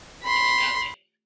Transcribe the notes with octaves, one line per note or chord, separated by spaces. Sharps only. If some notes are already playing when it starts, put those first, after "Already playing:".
B5 C6